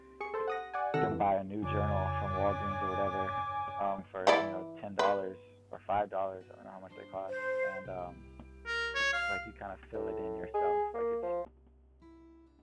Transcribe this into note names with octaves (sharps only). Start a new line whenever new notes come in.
G#4 C#6
A4 C5
F#5 D#6 A#6
D5 F#5 G#5
C3 D#3 A4 F#5 E6 A#6
F2 E3
F2 C#3 D4 C#5 G#5 D6
E3 E4 D5
B4
C5
A#4
C#5
F5
A2
G#4
A#3
F3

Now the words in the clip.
You can buy a new journal from Walgreens or whatever um, for you know ten dollars or five dollars. I don't know how much they cost, and um, like you kind of fill it in yourself. Like it's